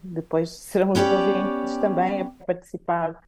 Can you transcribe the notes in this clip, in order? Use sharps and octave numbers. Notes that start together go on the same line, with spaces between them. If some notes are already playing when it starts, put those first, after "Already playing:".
B3 C#4 G4 C#5 D5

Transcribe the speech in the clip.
depois serão os ouvintes também a participar